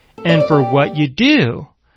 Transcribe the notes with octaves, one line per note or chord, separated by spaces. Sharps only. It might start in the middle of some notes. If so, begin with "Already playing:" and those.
A4
D5
D5
G4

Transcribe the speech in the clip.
and for what you do.